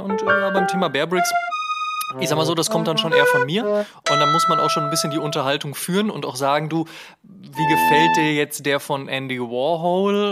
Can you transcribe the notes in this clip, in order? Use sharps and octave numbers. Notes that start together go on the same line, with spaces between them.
A4
D5 C#6 F6 G6
G4
F5
D#6
C3
A3
A3
B4
G#3
E5
E2 A5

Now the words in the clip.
Und äh, ja, beim Thema Bear Bricks ich sag mal so, das kommt dann schon eher von mir. Und dann muss man auch schon ein bisschen die Unterhaltung führen und auch sagen, du, wie gefällt dir jetzt der von Andy Warhol?